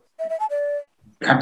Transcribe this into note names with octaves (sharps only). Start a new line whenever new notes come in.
E5
E5
A5
D5